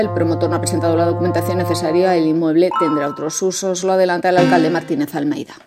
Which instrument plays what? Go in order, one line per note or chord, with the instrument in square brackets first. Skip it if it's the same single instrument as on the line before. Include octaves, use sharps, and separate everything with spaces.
[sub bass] G#2 [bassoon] F3
[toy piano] A#5 C6 E6
[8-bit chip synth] D#3 C4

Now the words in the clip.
El promotor no ha presentado la documentación necesaria. El inmueble tendrá otros usos. Lo adelanta el alcalde Martínez Almeida.